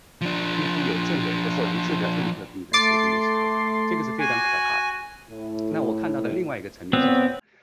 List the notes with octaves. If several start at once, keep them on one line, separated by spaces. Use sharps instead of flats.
F3 D4
A3 C6 D6 A6 C7
F#4 G#5
A2 E4
A#2 B3 C4 C#5